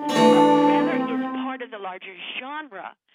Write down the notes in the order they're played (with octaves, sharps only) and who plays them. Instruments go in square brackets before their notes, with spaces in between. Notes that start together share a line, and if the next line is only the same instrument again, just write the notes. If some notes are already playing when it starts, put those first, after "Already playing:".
Already playing: [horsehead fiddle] D4
[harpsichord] C4
E3 A3
[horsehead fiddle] C4